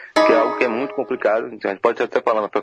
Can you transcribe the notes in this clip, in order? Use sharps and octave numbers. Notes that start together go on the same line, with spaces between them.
D#4 G#4 D5 B5